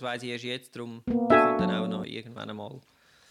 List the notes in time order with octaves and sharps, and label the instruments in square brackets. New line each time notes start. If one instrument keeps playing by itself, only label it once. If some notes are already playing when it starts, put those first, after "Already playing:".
[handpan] A#3 B3
[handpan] D4 F#4 A4 [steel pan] E5 G#5
[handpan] F#3